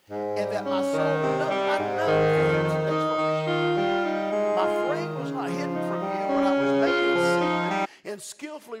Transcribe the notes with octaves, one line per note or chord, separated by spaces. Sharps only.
G#2
G3
C#4
D#3
C3
G3
G#2
D#3
F2
D#3
D#4
D#3
F4
G3
D#4
G#3
F4
D#3
C#3
F3
D#4
G3
C#4
C#3
F4
F3
D#4
G3